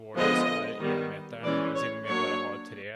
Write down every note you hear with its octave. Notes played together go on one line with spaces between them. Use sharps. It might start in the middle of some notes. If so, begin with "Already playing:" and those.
D3 F3 G#3 B3 D#5
D#3 G3 B3
E3 G#3 C#4 D5
C#5
F#3 A#3 D4 C#5